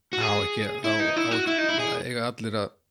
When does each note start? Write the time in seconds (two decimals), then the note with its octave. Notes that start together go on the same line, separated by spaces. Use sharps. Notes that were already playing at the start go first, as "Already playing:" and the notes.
0.13 F#4
0.21 G#4
0.84 E4
1.00 D#4
1.16 E4
1.31 F#4
1.47 E4
1.58 D#4
1.69 E4
1.80 G#4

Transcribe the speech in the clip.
þá ekki, þá á það eiga allir að,